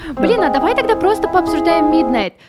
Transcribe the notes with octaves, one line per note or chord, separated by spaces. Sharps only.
C4
G#3
E4
C4
E4
E4
G#4
G#3
C4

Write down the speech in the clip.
Да. Блин, а давай тогда просто пообсуждаем Midnight.